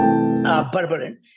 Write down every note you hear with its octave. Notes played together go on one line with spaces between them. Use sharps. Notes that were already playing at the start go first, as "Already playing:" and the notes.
Already playing: C3 E3 A3 G5 A5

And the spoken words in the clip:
uh, berberine